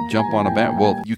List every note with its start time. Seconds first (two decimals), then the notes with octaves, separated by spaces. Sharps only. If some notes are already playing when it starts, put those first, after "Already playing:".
Already playing: A#3 A#5
0.11 G3
0.19 G#5
0.28 E3
0.45 A2 G5
0.58 G5
0.63 A#3
0.78 G5
0.81 G3 G#5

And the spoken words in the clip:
jump on a band. Well, you